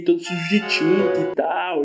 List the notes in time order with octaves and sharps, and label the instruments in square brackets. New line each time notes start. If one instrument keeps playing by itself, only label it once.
[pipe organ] F5 A5
[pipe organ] G#3 F#5 [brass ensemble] F#4 C#5
[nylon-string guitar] F4 B4